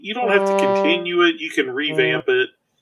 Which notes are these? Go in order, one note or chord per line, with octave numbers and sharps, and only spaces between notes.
G3
D#3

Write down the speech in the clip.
You don't have to continue it. You can revamp it.